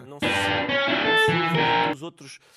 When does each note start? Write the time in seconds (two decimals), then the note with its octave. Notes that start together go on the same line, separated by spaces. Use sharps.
0.23 D4 B4
0.69 C#4
0.88 D4 E4
1.05 A4
1.28 E3
1.55 D4 A#4